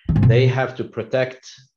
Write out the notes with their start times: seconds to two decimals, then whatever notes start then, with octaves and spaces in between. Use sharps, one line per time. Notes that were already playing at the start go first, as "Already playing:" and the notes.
0.09 D#3
0.16 G#2
0.23 B2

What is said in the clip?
they have to protect